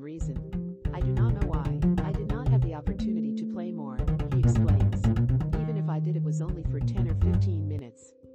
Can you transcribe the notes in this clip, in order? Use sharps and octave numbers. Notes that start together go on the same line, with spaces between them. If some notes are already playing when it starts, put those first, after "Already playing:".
D#3
D#3
F3
D3
C3
A#2
D3
D3
D#3
D3
F3
D#3
D#3
D3
C3
D3
G3
A3
D3
D#3
D3
C3
A#2
A2
G2
G2
G2
A2
A#2
C3
D#3
D#3
D3
C3
A#2
A#2
G2
F2
G2